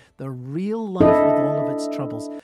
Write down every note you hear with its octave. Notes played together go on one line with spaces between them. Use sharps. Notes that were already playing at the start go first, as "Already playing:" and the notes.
D4 E4 A4 D#5